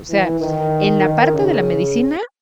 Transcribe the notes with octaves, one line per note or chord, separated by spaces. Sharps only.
E3
D#3
D#3
C#3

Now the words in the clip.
O sea, en la parte de la medicina